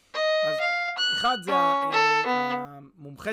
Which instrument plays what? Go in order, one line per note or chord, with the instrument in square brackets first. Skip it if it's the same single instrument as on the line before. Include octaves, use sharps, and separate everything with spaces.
[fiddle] D#5
F5
F#6
C#4
A4
B3